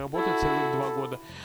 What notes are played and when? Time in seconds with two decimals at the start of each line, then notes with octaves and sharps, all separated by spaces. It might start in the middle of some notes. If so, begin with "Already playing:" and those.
0.15 E4 F#4 A4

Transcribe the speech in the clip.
работы целых два года.